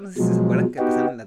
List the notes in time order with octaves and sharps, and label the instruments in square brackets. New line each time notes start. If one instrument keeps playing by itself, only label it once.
[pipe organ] B2 F3 F#3 G#3
B3 D#4 F#4 G4